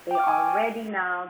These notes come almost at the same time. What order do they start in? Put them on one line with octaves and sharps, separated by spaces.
G5 D6 F6 C#6 G#5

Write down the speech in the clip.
They are ready now.